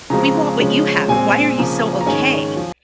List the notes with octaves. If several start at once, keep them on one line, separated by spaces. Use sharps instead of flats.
C#3 F3 G#3 C4 A#5
C#3 F3 G#3 C#4
A#2 G#3 C4 G#5
C#3 F3 A#3
A#5
G#2 D#3 G#3 C#4 G#5
F3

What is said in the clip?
"We want what you have. Why are you so okay?"